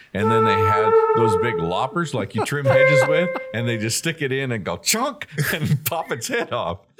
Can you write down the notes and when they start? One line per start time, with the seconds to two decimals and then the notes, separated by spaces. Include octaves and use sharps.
0.20 A4
2.65 C#5
2.69 C5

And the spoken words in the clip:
And then they had those big loppers like you trim hedges with, and they just stick it in and go chunk and pop its head off.